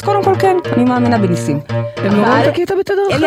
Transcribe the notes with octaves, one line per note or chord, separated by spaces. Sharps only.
A#2
G#2
A#2
C#3
A#2 D#3
C#3
A#2
G#2
A#2
A#2
A#2 D#3
C#3 F3
F3
A#2 D#3